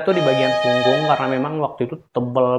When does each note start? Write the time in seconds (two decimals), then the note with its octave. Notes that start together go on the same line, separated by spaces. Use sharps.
0.12 D#5 G#5